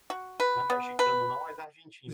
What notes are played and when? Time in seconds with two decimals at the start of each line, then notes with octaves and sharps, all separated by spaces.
0.10 F#4
0.40 B4
0.70 B3
0.99 B4